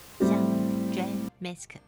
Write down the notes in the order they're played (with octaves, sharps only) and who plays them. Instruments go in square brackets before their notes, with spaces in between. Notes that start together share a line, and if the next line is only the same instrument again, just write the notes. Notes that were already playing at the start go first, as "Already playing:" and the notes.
[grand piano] A2 G3 C4 G4